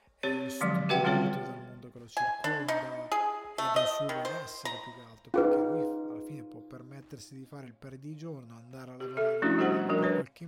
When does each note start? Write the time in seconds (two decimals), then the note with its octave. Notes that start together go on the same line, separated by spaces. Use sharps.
0.23 C4 G4 C#5
0.61 D3 F3 F#3 G#3
0.89 F#4 G4 B4 E5 F#5 G5
1.04 D3 G3 C4 F4 G#4 C#5
2.17 G#5
2.44 D4
2.68 D#4
3.12 G#4
3.58 A3
3.76 D#5
4.09 D#3
4.25 C5
4.65 A#5
5.34 C#4 D#4 F4 G#4 B4
9.00 G4
9.17 A4 E5
9.42 F3 A3 C#4 D4 E4 F#4
9.58 G3 F#4 G4 C5 F#5 A#5
9.89 F3 G3 D4 F#4 A#4
10.03 B4 C#5